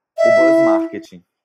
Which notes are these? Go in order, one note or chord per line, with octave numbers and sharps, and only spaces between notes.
D#5 E5
E4